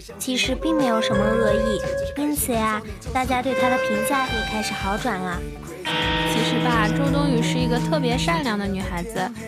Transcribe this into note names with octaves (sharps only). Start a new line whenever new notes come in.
C5
C2 C#5 G#6
C5
G5
E3 D#4